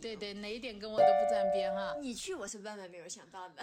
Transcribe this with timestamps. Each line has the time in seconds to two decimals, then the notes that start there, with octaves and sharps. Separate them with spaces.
0.98 D5 F5 F#5